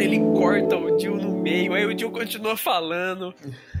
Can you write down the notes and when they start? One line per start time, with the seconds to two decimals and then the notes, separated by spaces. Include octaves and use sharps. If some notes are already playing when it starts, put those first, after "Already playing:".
Already playing: F#2 E3 A3 D4
0.32 F#4
0.64 A4
0.96 A2 F#3 D4